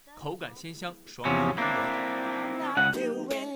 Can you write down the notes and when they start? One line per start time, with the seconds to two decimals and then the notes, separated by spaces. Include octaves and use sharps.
1.25 E2 C3 F3 F#3 C#4
1.58 A#3 C4 D4 E4
2.77 C#2 C#3 F#5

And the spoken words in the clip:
口感鲜香，爽口宜人。